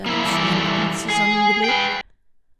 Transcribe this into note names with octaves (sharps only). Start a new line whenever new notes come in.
A#3 C#4 E4
E3 G3 A3 A4 D5
G#4
B4 G5